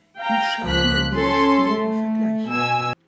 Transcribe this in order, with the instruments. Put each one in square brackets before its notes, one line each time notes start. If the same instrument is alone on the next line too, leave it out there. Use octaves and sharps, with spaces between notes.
[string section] F5 G5 A#5
C#2 F3 A#3 F#6 B6
C#4 A4 C6
A3
B2 G#5 E6